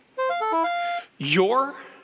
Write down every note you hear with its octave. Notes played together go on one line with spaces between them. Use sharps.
C5
F5
A4
E4
F5